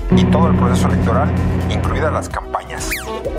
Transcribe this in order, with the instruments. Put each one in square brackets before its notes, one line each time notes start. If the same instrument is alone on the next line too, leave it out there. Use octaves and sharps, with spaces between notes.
[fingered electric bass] F2 B2 F#3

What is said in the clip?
y todo el proceso electoral, incluidas las campañas.